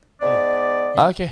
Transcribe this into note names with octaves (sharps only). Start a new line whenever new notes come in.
G#2 B3 D5